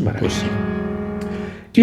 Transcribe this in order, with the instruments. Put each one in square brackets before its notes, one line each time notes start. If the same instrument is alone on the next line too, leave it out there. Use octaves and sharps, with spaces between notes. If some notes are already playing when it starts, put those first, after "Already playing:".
[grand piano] D1 F#2 [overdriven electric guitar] G#3